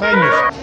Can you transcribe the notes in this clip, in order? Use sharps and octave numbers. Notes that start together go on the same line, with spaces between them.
A#4
B4
C#5
D#5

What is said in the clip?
años,